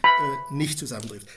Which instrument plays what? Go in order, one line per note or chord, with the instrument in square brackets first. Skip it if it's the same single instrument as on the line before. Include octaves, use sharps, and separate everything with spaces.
[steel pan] B5